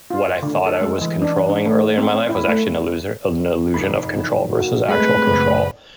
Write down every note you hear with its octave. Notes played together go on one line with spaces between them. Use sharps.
F4
D3
A4
G#3
E3
D4
D4
A3
C4
E4
A3
F1 D#4 B5 C7
F2 A#2 E3 E7
A#3 F#4
G#3 A3 C4 G#4 B4
F#1 F#2